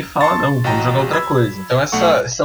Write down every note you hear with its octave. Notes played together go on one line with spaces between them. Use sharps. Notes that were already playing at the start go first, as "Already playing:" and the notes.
A5 C6 C#6 A6
A1 F#4 D#5 G5 A#5
B5 E6 G#6
B1 A3 F#5 C#6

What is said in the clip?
e fala: Não, vamos jogar outra coisa. Então, essa, essa